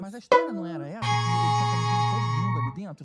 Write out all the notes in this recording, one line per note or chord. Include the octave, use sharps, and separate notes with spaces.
E4 B4
A#2 G#4 G#5 A#5 C#6